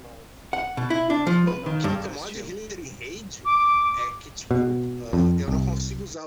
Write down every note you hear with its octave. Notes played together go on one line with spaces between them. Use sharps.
F#5
B2
E4
D4
F3
B4
D#3
G2
D6
B2
F2
C2